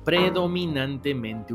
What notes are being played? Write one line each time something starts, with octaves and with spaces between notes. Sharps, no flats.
E3 F#3 A3 D4 E4